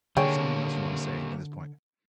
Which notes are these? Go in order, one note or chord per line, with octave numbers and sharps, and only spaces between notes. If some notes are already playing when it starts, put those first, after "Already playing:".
D3 G3 A#3 G#4 C#5 G5 C#6